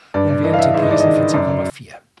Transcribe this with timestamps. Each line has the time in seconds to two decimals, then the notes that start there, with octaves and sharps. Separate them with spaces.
0.14 G2 D5
0.30 D5
0.44 E3 D#5
0.54 F5
0.59 E5
0.74 G#2 E5
0.82 D#5
0.91 D5
1.00 D#3 D#5
1.33 F#2 D5